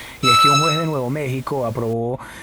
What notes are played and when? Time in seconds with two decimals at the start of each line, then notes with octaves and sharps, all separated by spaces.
0.24 E6